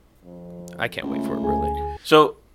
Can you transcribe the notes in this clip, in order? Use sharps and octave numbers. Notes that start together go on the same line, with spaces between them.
F2
C#2 A3
D2 G#4 G#5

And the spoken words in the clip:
I can't wait for it really. So,